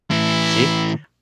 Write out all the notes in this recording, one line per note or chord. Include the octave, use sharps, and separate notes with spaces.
A2 E3 E4